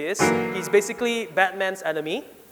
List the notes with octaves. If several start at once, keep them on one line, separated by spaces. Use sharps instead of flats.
D3 E3 F#3 A#3 A#4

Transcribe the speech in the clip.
is. He's basically Batman's enemy,